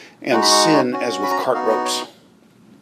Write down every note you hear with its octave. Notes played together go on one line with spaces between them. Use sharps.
G#3 D#4 F#4 F#5
B5
C#6
C#4 F#4
B5
A#5
B5
B3 D#4 F#4 F5
D#5
C#5